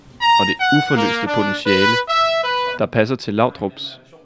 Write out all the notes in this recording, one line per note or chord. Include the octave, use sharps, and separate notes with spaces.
A#5
F#5
A#3
D4
B4
E5
B4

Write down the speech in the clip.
og det uforløste potentiale, der passer til Laudrups